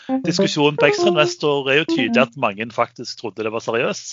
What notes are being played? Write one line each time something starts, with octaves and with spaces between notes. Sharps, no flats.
C4
F3
G3
A#4
G#4
F4
E4
C4
A#3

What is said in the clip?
diskusjonen på ekstrainvestor er jo tydelig at mange faktisk trodde det var seriøst.